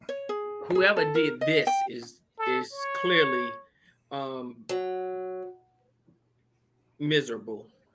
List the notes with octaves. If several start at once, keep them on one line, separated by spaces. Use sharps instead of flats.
C#5
G#4
G#4
A4
A#4
D#5
G5
A4
C#5
F#3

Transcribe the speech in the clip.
whoever did this is is clearly um miserable.